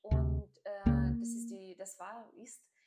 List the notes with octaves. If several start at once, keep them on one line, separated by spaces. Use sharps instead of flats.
D2 C3
C#2 C#3 A#3